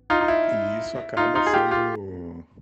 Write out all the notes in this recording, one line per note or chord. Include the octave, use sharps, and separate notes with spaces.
D#4 F4
D#4
E4
D#4 F4
D#4 F4
G#4
F4 G4
F4 G4